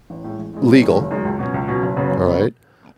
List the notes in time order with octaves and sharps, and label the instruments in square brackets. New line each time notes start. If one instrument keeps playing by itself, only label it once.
[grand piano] A1
A2 G#3
A1
A2 G#3
F#1
F#2 D#3 G#3
F#1
F#2 D#3 G#3
C#2
B2 F#3 C#4
C#2
B2 F#3 C#4
F#1
F#2 C#3 F#3 B3
F#1
C#3 F#3 B3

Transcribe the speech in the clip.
legal, all right,